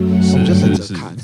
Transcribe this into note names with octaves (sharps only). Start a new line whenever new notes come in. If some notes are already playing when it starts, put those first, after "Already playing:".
Already playing: F#2 F#3 A3
F#5
G2 D3 F#3 A3 G5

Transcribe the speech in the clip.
哦、我们就等着看。